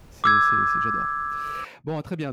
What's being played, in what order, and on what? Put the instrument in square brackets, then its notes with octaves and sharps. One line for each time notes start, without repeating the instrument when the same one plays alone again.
[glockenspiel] D6 E6 G#6